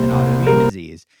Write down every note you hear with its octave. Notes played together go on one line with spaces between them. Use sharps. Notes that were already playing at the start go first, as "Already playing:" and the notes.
Already playing: C2 A#2 G3 C5
C2
A#2 G3 A#4